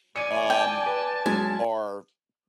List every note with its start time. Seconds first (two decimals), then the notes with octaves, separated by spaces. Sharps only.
0.16 D5 G#5 C#7 D#7
0.50 G5 A5 G6
0.86 B4
1.26 F#3 G#3 C#4 G#5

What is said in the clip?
um, are